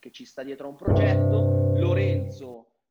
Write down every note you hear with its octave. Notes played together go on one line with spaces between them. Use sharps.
G2 C3